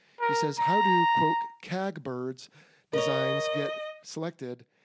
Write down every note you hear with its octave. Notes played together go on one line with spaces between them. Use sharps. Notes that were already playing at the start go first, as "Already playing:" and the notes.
A#4
A#5
A#4 C#5 D#5